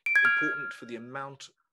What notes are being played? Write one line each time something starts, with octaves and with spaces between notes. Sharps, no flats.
D7
G#6
F6